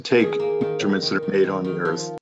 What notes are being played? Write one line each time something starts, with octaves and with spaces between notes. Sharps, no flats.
D#3 G#4
A#3
D#3
D#3
D#3
D#3
D#3
D#3
F3